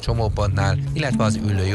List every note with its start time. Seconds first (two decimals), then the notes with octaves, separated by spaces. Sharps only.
0.07 F1 C2
0.52 C#3
1.12 A3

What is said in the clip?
csomópontnál, illetve az Üllői